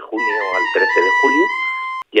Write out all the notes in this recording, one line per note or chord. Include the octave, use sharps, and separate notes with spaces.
B5
A5
C6
B5
A#5
A5
B5
B5
C6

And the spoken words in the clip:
junio al 13 de julio, y